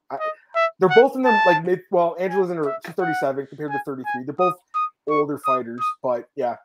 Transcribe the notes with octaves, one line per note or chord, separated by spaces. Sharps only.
D#5
E5
F#5
A5
G#5
E5
F#5
G#5
G#5
D#6
D#6
C#6
D#6
D#6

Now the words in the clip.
I, they're both in their like mid. Well, Angela's in her 37 compared to 33. They're both older fighters, but yeah.